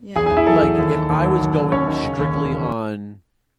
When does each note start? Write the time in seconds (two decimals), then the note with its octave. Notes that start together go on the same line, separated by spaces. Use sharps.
0.16 E2 G#4 G#5
0.26 G#4 G#5
0.31 E2
0.37 E4 E5
0.46 F#3 A4 A5
0.62 E2
0.79 D#2
0.94 D#3
1.09 D#2
1.24 F#3
1.41 D#2
1.56 D#2
1.72 D#2 C#4 C#5
1.87 D#3
2.03 C#3
2.19 D#2
2.34 E1
2.50 C#3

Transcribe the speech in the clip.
Yeah. like if I was going strictly on